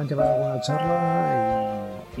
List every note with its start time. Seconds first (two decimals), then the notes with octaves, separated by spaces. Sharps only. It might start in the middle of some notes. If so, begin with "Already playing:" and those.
0.18 D#5 F#5
0.69 C4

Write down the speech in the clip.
han llevado alguna charla y,